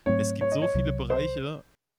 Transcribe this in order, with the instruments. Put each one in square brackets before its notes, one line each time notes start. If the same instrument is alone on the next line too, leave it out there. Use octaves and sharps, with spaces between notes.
[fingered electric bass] G#2 F#3 A3 C4 [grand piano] C#5
[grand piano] C#5
D#5
C#5
[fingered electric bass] C2 C3 F#3
[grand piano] C5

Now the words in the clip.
Es gibt so viele Bereiche